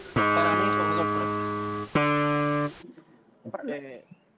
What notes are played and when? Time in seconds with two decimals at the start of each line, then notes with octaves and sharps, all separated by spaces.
0.16 G#2
1.95 D3